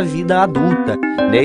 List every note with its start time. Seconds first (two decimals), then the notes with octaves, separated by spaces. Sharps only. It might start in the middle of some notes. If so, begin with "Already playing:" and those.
Already playing: C4
0.09 B4
0.24 B4
0.40 G4
0.56 B3 C4
0.71 C4
0.87 G4
1.03 D#4
1.18 C4 D5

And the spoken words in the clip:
vida adulta, né?